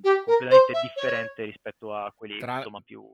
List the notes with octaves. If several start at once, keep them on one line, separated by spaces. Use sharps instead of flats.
G4
A#4
C5
E5
C#5